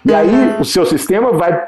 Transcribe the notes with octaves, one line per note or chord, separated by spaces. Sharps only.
G#3
A3